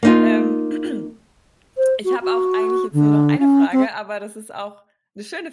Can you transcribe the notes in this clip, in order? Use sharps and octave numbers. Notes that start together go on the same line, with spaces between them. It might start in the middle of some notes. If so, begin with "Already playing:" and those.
A#3 D#4 F4
C5
F#4
F#4
D3
C#4
C4